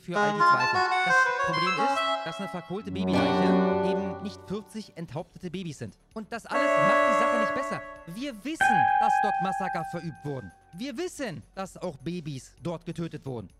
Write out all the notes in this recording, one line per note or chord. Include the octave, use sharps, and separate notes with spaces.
G#3
F4
A5
F#4
F#5
C5
B4
C#5
C6
E6
C#4
E5
F#2
G3 D4 F#4
D4 C#5 E5
G5 G#5